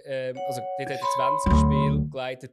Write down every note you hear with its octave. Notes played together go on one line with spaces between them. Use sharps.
C#5 F#5
C#5 B5 C6
D2 F#3